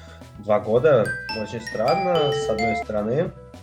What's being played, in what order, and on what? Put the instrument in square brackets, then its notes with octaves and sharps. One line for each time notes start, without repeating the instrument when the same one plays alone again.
[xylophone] G6
A5
A#6
G5
A4
A#6
F5